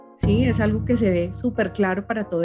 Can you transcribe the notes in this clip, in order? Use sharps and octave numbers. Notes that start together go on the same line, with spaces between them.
D2 G#2 E3